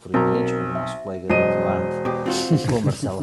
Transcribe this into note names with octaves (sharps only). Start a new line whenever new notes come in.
B1 C4 A#4 A#5
E5
E1 F#2 C5 D#5 C7 D#7
B2 G4
C4 F4 F#4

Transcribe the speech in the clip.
proeminentes, como o nosso colega de debate, com Marcelo